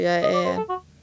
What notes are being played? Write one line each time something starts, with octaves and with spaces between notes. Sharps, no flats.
D#5
D5
C5
A4
F#4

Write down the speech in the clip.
jag är,